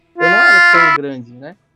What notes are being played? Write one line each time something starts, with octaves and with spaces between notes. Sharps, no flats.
F4
E4